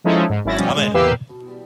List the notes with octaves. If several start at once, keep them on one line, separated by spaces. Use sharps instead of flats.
F3 G#3 C#4 D#4 E4 A4
G#2
G#1 F#2 E4 A6 A#6
B2 F3 G3 C#4
G#3
E2 A#3 G4 B4 E6 C7